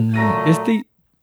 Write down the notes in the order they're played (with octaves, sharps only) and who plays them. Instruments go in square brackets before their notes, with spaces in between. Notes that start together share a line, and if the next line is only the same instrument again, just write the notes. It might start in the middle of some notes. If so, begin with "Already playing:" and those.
[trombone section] A#2 F#3 A3 [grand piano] A#5 A#6 D#7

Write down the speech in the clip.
Mm. Este,